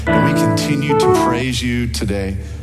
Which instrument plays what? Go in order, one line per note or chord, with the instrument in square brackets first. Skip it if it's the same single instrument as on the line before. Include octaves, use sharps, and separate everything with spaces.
[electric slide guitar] A2 E3 D4 B4 [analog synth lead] E4
[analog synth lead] E4
A4
F#4
E4